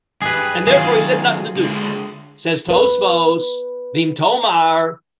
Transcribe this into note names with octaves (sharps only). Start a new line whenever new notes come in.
G2 G#4 B4
D#3 F#3 F4 G#4
D3 G#3
B4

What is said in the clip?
And therefore he said nothing to do. Says Tosfos, Vim Tomar,